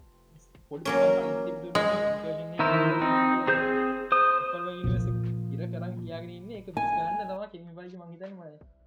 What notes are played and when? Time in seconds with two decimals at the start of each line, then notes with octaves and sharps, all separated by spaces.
0.85 F#3 A#3 C#4
1.75 G#3
2.59 D#3 E3 E4 A#4 C5
3.01 C4 D#4
3.47 C4 G#4 C5 G6
4.12 C5 D#6
4.84 A#2 F3
6.77 G#5